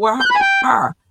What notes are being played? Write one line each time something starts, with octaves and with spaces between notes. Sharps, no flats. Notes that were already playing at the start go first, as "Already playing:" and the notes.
G6
F#6
B5
G#5
G5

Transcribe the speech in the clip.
with her.